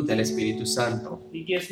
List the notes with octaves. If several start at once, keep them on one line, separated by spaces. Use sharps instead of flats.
A3 F#4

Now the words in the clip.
del Espíritu Santo. He gives